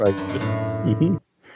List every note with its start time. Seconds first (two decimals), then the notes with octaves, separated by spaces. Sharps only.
0.06 G2
0.17 F#2
0.29 B2
0.41 A2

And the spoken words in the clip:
Right. Good. hmm It